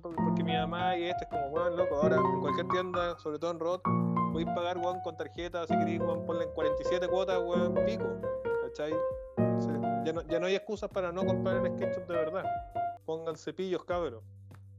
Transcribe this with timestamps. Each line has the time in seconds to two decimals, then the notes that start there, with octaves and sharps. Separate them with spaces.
0.18 A2 F3 A#5
0.48 F#5
0.79 F#5
1.09 F5
1.33 F5
1.56 C5
1.79 C#5
2.02 C3 F#3 D#5
2.17 C6
2.25 A#5
2.48 C6
2.70 C#6
2.94 D#6
3.85 A#2 F3 C#6
4.16 C6
4.47 F5
4.77 F#5
5.69 A2 F#3 F5
6.00 C5
6.31 C5
6.62 C5
6.85 C5
7.08 C5
7.31 A#4
7.53 A2 F#3 C5
7.76 C#5
8.00 A#4
8.23 C5
8.45 A#4
8.91 C5
9.37 A#2 F#3 D#5
9.83 F5
10.29 D#5
11.21 A#2 F#3 C#5
11.52 C5
11.82 C#5
12.13 D#5
12.44 F5
12.75 F5